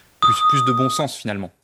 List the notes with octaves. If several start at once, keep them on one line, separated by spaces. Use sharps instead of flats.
D#6